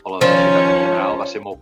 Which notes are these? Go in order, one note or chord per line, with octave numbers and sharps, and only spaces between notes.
D#3 F3 C#4